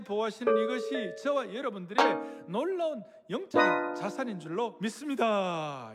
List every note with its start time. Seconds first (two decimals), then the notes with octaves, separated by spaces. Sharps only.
0.47 G#4 A4 C#5
0.94 D#5
1.98 A#3 C#4 D#4
3.54 D4 F4 B4 D#5 A#5 D#6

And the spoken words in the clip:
보호하시는 이것이 저와 여러분들의 놀라운 영적인 자산인 줄로 믿습니다.